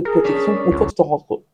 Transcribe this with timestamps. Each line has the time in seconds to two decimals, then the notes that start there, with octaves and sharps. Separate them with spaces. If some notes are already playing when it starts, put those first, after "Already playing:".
0.05 G#4 A#4
0.24 C#4 D4 B6
0.57 D5
0.72 D2 F4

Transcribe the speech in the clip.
protection où toi tu t'en rends,